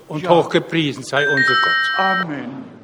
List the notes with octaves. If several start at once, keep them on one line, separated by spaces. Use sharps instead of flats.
G6
G6
A#6
E6